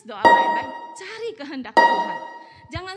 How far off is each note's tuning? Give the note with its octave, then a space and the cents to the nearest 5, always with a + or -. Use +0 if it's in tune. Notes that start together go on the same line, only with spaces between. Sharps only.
A#5 +25
A#5 +30